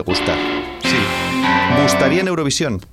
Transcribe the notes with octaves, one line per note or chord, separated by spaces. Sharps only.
D4 F4 F#4
F2 C3 C4
F#2 G5 A5 B5
D5 E5 F#5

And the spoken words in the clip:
gustar. Sí. ¿Gustaría en Eurovisión?